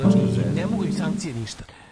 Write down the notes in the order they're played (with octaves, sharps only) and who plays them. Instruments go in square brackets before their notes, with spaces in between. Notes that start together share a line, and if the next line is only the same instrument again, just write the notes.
[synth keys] A#2 D3 F#3 G3 A3